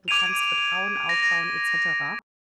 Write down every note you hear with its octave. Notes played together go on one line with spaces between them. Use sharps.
D6 G#6 D7 D#7 F7
A#6